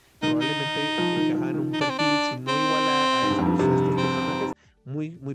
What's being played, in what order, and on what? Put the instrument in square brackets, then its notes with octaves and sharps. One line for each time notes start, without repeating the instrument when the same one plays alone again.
[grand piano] D#3 [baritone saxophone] D#4
[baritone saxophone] D#4
[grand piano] F3
D#3
F3
D#3
[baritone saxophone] D#4
D4
C4
D4
C4
[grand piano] G#2
G2
F2
G2
C3
[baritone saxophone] C4